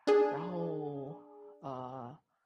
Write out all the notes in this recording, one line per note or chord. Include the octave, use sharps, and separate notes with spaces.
D4 G#4